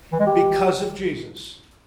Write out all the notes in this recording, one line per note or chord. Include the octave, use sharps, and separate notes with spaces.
E3
G#3
G4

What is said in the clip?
because of Jesus,